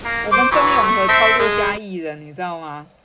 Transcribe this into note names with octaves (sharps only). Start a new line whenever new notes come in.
A#3
C5 D6
E3 F#3
A3
C4 A4 E5
G#3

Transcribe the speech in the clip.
我们中永和超多嘉义人，你知道吗？